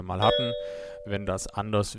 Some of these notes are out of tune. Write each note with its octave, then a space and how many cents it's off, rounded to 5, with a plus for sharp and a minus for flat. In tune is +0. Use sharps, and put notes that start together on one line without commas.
B4 +0 D5 -5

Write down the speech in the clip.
mal hatten. Wenn das anders